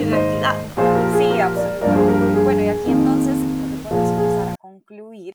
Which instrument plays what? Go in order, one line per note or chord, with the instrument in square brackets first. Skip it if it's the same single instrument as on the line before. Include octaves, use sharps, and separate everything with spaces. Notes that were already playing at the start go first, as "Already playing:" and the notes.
Already playing: [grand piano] G#2 D#3 A#3
C5 D#5
A#2 F3 A#3 G#4 C5
G4 A#4
G#4
G4 A#4
A#4 D5
G2 F3 A#3 A#4 D5
G#4 C5
G4 A#4
G4 A#4
G#4
F2 D#3 A#3
A#2 F3 A#3 G#4
G#4